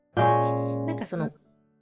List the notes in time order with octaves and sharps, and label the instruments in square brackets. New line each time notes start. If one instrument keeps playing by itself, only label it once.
[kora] A#2 G#3 C#4 G5